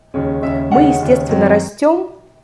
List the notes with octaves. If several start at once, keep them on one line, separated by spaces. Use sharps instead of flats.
D#2 C#3 G#3 C#4
D#2 C#3 G#3 C#4 E5
D#2 C#3 G#3 C#4 F#5
D#2 C#3 G#3 C#4
F#2 D#3 F#3 C4 D#4